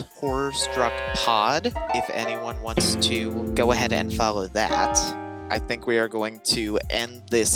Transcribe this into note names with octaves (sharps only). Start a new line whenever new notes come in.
A#5
C3 C#5
D#4 E4 E5 A#5
B4 F#5 G5 A5
D5
F4 G4 D5 E5
F2 A2 F3
G3 D#4 D5 G#5